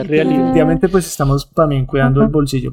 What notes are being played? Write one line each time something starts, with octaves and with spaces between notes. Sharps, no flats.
C4
B3
A3